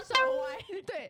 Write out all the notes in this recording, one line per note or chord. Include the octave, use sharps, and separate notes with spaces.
C5